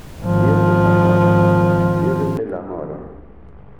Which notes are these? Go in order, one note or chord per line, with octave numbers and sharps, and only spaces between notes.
G#1 F3